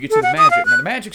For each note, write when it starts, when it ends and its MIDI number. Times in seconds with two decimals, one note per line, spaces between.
0.10 0.20 69
0.23 0.32 78
0.38 0.50 87
0.51 0.65 77
0.66 0.78 90